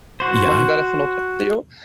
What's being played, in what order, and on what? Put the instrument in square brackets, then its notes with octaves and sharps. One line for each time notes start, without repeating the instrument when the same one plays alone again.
[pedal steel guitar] F#4 C5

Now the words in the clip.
Mag ik daar even op Theo?